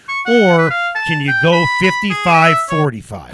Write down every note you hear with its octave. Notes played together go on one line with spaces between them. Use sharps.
C#6
F#5
B4
F5
A5
G5
B5
B5
G#4
E5
C#5